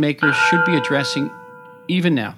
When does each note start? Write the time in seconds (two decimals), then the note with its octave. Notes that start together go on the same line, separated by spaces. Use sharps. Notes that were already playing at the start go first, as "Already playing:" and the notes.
0.23 B4 A5 F6 G6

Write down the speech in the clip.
makers should be addressing even now,